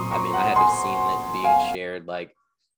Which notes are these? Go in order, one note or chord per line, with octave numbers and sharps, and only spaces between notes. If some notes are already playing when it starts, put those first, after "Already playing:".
Already playing: A#2 F#3 C4 A#5 C6 C#6 D#6
A#5 C#6
F#5 A#5
G#5 C6
F5 G#5